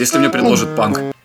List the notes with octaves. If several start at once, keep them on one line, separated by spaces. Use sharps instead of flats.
E4
F#3
D#3
C#3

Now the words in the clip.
Если мне предложат ну, панк,